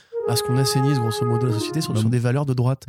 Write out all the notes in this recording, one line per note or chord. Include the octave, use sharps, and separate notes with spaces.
A#4
G#4
D#4
F4